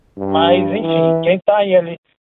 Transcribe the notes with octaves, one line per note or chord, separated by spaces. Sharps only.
G2
E3